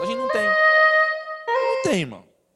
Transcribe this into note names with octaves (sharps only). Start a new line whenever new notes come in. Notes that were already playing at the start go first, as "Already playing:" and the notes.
Already playing: C5
D#5
A#4
C5